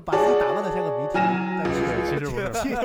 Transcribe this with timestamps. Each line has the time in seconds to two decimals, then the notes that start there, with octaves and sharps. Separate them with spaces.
0.12 F#4 G#4 C#5 D5 A5
1.14 F#3 G#5 F6 A#6 D#7 E7
1.65 C#2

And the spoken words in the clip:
把自己打扮的像个谜题，但其实其实不是